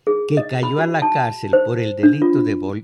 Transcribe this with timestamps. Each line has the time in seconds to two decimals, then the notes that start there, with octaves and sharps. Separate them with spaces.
0.07 G#4
0.37 D#5
0.63 B5
0.79 F#4
1.02 A5
1.53 C5
2.03 D4
2.22 F4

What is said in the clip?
que cayó a la cárcel por el delito de,